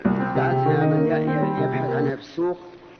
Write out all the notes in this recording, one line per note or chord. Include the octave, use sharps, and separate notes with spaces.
C2
C4
C3
C3
D#3
D#4
A#3
D#3
C4
G3
C3
C3
A#3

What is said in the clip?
بعثنا من يبحث عنها في السوق